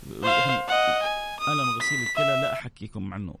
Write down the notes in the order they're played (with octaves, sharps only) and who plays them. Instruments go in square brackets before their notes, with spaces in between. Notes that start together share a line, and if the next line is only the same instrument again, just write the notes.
[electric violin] C5 F5
D#5 F#5
G#5
D#6
B6
E5